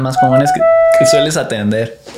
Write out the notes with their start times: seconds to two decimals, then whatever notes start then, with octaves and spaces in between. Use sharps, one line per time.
0.16 F#5
0.30 E5
0.45 F#5
0.59 E5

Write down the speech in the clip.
más comunes que, sueles atender?